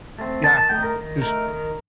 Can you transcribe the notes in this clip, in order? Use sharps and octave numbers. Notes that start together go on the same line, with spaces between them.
A3 C4
D#3 A5
A5
A3 D#4 G5
A#4
D#3
A3 D#4 A#4
D#3